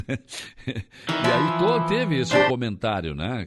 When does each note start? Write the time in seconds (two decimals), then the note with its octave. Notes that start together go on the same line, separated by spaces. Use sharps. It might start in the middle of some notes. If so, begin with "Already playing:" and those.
1.09 D#3 E3
1.24 F3 E4
2.31 A2 D4 G4 C5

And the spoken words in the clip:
né? E aí tô, teve esse comentário, né?